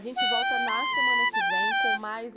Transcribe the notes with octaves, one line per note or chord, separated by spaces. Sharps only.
F#5
G5
C6
B5
A5
G5
A5
G5